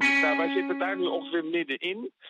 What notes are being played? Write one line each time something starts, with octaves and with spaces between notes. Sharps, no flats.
C#4 G#5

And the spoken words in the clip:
nou, wij zitten daar nu ongeveer middenin.